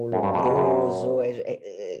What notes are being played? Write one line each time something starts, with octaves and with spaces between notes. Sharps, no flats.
F#2
G2
F2
B2
F#2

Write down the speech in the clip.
o Lombroso. É, é,